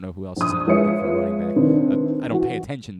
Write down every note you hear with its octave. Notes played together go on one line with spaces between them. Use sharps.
A#1 D#6
F3 G#3 B4 C#5 E5 C#7
C3 D#3 C4 D4 B4
E3 F#4